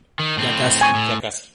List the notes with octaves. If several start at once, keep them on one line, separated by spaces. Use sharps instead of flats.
D#3
A2 C4
G#5 C#6
A2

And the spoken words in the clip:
Ya casi. Ya casi.